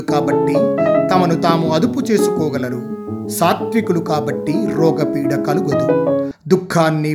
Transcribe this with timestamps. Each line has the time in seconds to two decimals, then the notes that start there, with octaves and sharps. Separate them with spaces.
0.08 E3 A4
0.25 C#3
0.31 A4
0.43 C#3
0.55 C#5
0.61 G#3
0.78 E3 E5
0.86 D#5
0.94 C#3 E5
1.14 C#3
1.31 G#3
1.49 F#3
1.66 B2
1.84 B2
2.02 A3
2.19 F#3 G#4
2.37 B2
2.54 B2
2.72 A3
2.90 G#3
3.07 A2
3.24 G#3
3.42 A2
3.60 G#3 A4
3.77 A2
3.83 A4
3.96 G#3
4.07 A4
4.13 A2
4.30 G#3 B4
4.47 C#3 D#4
4.54 E4
4.65 G#3
4.77 F#4
4.83 C#3
5.00 G#3 E4
5.19 C#3
5.24 E4
5.36 G#3
5.48 F#4
5.54 C#3
5.71 E3 D#5
5.89 C#3 B4
6.07 C#3 C#5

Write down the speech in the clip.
కాబట్టి తమను తాము అదుపు చేసుకోగలరు. సాత్వికులు కాబట్టి రోగపీడ కలుగదు. దుఃఖాన్ని